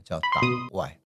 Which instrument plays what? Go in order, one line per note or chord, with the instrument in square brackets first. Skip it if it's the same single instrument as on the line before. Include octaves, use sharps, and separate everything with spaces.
[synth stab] B5
C6
B2 D#6